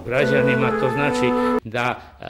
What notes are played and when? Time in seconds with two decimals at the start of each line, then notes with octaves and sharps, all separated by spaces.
0.14 C5
0.19 A3 B4
0.60 A4
0.71 G#4
0.80 A4
0.99 B3